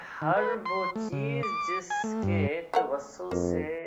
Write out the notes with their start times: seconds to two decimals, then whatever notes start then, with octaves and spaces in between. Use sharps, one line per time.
0.22 D#3
0.37 B4
0.66 C6
0.96 A3
1.12 C#3
1.43 D6
1.90 G#5
2.04 A3
2.23 G2
2.74 A3 A#4 F#5
3.31 F2 A#3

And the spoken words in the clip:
ہر وہ چیز جس کے توسل سے